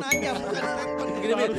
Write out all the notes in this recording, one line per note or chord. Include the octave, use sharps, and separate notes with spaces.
E2 C#3 D5 C#7 D7
D3 C5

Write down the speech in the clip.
nanya bukan statement. Gini, nggak harus